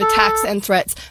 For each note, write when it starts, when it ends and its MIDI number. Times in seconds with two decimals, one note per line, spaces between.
0.01 0.44 69